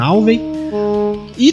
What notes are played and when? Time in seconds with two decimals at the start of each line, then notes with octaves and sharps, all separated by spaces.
0.14 D#4
0.72 G#3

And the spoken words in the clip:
Alven. E